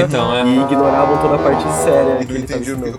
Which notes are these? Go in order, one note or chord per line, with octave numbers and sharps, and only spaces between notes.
B2
C#3
C#3
D#2 D#3
E2 E3
D#2 D#3
D#2 D#3
E2 E3